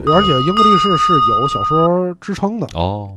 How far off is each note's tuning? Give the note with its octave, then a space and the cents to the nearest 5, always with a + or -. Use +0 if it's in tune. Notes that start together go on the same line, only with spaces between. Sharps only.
D#6 +0
D#6 -15